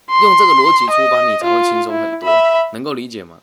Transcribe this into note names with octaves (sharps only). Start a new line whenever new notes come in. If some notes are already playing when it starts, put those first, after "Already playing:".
C6
D#5
F4
E4
E5 B5